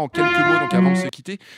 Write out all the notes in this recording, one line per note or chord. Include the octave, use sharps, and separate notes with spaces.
F4
F#3